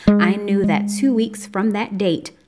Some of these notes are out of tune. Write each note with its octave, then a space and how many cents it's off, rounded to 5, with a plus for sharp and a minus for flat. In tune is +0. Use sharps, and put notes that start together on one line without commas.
G#3 -20
G#3 -25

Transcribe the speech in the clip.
I knew that two weeks from that date,